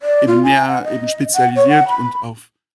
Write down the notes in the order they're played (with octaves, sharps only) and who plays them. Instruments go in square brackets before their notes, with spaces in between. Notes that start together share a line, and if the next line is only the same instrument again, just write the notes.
[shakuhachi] D5
F4
G#5
F#5
D#5
F#5
C#5
F#5
B5